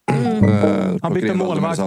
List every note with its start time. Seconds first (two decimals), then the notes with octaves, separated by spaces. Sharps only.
0.08 G#5 E6
0.25 F#5
0.41 G#2 C3 G3 D#4 B6
0.63 D#4 A4 A#4 D#5 G5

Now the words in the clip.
Mm. Uh, Han bytte målvakt.